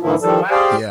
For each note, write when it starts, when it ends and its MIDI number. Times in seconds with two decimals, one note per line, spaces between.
0.01 0.15 44
0.01 0.15 50
0.01 0.15 52
0.01 0.15 58
0.01 0.15 64
0.22 0.40 51
0.22 0.40 53
0.22 0.40 55
0.22 0.40 69
0.51 0.76 67
0.51 0.76 68
0.51 0.76 72
0.51 0.76 74
0.51 0.76 77
0.51 0.76 79